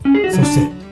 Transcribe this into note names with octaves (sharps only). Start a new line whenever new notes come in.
C#4
G#4
F#4
F#3
D4